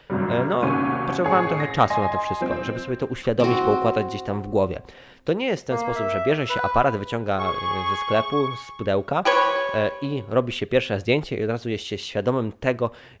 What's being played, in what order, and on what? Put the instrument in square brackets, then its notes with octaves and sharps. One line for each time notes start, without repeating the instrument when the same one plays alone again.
[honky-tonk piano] G#1 F#2 C3 F#3 G3
G#1 D#2 C3 C#4 F#4 D#7
A1 G#4 C#5
A#6
D#5 G#5 C6 A#6
F3 C4
[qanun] C4 F#4
[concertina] A#3
E5
B4
[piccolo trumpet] G#4 [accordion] C#6
[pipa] G4 B4 C#5